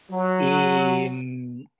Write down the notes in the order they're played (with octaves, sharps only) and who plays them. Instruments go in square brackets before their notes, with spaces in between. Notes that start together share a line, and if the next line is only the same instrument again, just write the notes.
[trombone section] F#3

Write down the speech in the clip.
Y,